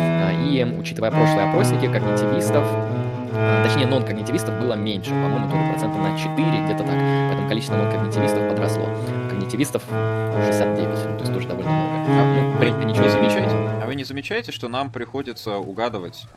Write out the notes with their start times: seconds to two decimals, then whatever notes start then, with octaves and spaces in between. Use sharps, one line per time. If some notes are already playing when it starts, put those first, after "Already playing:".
Already playing: E2 E3
1.12 D#3
1.55 B2
2.00 G#2
2.43 A2
2.87 B2
3.31 A2
4.18 A2
5.06 C#3
5.49 D#3
5.94 D#3
6.37 D#3
6.82 C#3
7.69 A2
8.12 G#2
8.56 A2
9.00 B2
9.88 A2
10.32 G#2
10.76 A2
11.19 B2
11.64 D#3
12.07 C#3
12.51 A2
12.95 G#2
13.38 A2